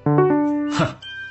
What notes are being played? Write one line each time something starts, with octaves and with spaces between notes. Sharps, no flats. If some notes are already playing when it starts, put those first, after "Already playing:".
D3
F#4
D4